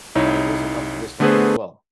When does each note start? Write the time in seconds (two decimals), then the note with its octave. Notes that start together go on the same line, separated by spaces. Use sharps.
0.15 C2 D#4 E4 C#5
1.20 D3 A3 B3 G#4 B4 C5